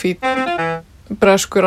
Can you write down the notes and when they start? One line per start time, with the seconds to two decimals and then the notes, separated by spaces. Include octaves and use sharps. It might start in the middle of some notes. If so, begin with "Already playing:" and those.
0.23 C4
0.34 C4
0.46 F4
0.57 E3